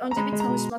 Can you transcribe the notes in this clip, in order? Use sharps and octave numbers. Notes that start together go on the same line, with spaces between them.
A#5
G#3 B5
G#3
A#5
B2